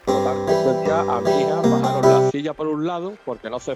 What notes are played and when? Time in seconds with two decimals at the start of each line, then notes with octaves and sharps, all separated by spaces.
0.08 G2 C4
0.48 E3 G3
0.86 G2
1.25 E3 G3
1.64 C2 A#3
1.84 C4
2.03 C3 G3 E4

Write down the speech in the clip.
Total, que este a mi hija bajaron la silla por un lado porque no se